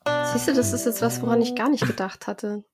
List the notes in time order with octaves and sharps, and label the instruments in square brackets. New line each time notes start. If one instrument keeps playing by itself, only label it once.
[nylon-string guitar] B2 [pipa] D4
[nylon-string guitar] B3
E4
G3
B2
B3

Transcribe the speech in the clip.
Siehst du, das ist jetzt was, woran ich gar nicht gedacht hatte.